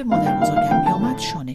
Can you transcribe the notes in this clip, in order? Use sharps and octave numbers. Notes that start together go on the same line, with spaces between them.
G2 D#3 F5
G5
G2 D#3 F5
F5
F2 D3 G5
A5
A2